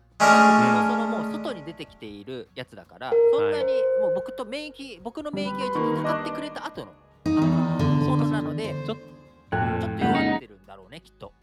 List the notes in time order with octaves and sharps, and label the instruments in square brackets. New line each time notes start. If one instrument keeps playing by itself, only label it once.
[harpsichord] G#3 A3 C#4 D4 G#4 A#4
[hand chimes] A#4
C5
[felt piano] G3
[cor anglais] B4
[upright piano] C6
[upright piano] D#3 A#3 [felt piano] C#6
[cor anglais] D4 [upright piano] D#5
[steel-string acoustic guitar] D#4
E2
D3
C5
[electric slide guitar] F2 [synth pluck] A2 A4 F#6 [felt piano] G5 A5 G#6
[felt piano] F2 C#3 F#5 [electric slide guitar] G3 [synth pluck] G#3 A#3 G6
[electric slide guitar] D#4